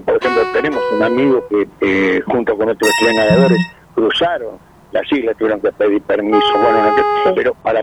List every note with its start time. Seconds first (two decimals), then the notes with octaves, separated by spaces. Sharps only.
0.21 F#4
0.71 B4
2.83 A#5 A#6 E7
3.30 F3 F#3
6.32 G#4